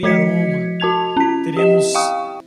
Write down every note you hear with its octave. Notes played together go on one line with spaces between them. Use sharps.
F3 F#4 D#5 G#6 B6 C#7
F#4 A5 G#6 F7
C#4 B6
G4 D#5 E7
F5 G5 C#6 D#6